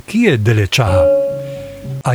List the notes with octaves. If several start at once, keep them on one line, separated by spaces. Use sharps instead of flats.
D2 C#4 D4
C#3 E3
G1
C3 A3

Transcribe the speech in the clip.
kije dele čaha. A